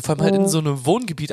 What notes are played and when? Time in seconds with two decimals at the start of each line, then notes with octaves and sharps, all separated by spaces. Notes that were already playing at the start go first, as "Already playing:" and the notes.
0.19 G3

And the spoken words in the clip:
Vor allem halt in so einem Wohngebiet.